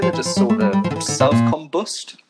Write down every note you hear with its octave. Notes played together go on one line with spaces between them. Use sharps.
F3
E3
F3
G3
A3
G3
G3
F3
D3
E3
D3
C3
A#2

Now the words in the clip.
They just sort of self-combust.